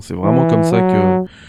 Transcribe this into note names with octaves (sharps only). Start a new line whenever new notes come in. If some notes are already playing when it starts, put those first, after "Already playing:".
E3
F#3